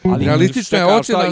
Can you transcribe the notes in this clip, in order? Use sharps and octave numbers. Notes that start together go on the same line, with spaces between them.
F#3
A#2
G2
C3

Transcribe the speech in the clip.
Ali realistična je ocjena...